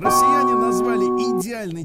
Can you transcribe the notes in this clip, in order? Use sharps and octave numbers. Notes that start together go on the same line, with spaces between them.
B2 F#4 G5 D6